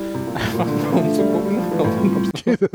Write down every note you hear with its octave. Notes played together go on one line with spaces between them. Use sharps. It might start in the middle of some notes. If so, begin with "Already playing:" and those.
Already playing: G3 E4
C3
A#2
A2
A#2
D3
E3
F3 A3 D4 A4 E5
G3
A3
G3
F3
E3
A2
G3 C4 F4